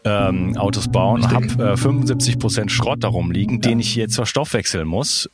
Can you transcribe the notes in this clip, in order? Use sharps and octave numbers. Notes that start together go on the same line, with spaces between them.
A#2 C4
C#4
A#2
C#4
B2 B3
A#3
B2
A3
B2 B3
C#4
B2 D4
D4
A#2 C#4
A#2
A#2
A#2
A3
A#2 G#3
A#2